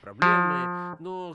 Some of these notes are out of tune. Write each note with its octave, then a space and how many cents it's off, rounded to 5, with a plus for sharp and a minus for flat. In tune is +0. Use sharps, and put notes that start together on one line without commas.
F3 +20